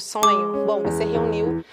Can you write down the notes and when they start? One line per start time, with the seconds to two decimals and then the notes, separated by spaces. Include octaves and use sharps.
0.22 G#3 D6
0.54 C#4
0.85 E2
1.15 E2
1.46 E3